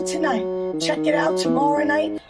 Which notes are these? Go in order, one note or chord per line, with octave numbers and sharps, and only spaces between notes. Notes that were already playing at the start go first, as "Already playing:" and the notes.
Already playing: F#3
D#3
E3
D#3
E3
F#3
E3
D#3
G#2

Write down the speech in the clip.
Tonight. Check it out tomorrow night,